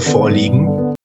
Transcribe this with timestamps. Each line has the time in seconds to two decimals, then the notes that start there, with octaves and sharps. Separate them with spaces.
0.06 D3 B3
0.26 G2
0.48 G2
0.67 D3
0.78 B3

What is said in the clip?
vorliegen,